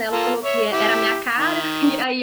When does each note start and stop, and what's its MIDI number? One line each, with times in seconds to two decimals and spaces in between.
0.12 0.32 58
0.12 0.32 65
0.12 0.32 69
0.45 0.64 73
0.45 0.64 76
0.73 1.19 64
0.73 1.19 67
1.37 2.01 51